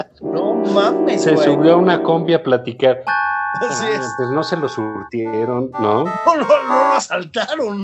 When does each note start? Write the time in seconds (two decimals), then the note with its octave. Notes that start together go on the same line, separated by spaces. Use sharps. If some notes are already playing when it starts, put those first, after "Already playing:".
0.24 F#3 A#3 D4 E4 F#4 G4
3.07 G#5 A5 C#6 F#6 G6 A6
5.25 D4
5.73 D4 G4
6.05 A4 D#5 E5
6.42 A#4 C5 C#6
6.69 D4 E4 G4 C#5